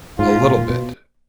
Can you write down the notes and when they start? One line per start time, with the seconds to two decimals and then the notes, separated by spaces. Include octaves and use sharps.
0.19 G#2 F4
0.44 A#2
0.70 B2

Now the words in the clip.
a little bit,